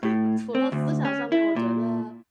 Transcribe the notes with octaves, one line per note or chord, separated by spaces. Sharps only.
A2
C4
D2
C#4
E4
A#2